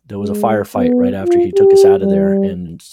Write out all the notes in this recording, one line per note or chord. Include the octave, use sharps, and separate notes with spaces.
G#3
B3
F4
G4
G3